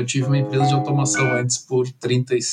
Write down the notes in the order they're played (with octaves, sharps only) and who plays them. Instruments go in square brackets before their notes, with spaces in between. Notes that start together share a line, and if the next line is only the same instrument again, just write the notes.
[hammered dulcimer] G#2
[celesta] F#5
[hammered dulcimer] A#3 [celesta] F#6 C#7 D7